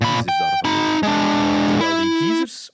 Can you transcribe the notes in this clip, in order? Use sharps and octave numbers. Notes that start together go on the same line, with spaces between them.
A#2 B5
G5
D#4 B5
G#3 D4
E4